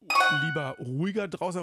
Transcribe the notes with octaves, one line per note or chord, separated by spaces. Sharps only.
D#6
C#6
F#5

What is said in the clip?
lieber ruhiger draußen.